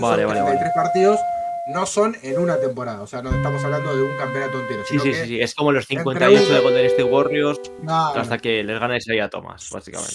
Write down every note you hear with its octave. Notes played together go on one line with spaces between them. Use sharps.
B4
F5
C5
C#3 C5
B3 G4 B4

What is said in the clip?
Vale, son vale, 33 partidos, no son en una temporada. O sea, no estamos hablando de un campeonato entero. sí, sino sí, que sí, es como los entre 58 un- de Golden State Warriors hasta que les gana Isaiah Thomas, básicamente.